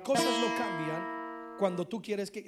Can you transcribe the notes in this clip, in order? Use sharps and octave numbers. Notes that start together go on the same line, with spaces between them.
A#3 E4